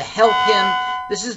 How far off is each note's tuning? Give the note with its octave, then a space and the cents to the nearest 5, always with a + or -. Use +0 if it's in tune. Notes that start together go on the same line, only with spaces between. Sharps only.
F#5 +5 B5 +45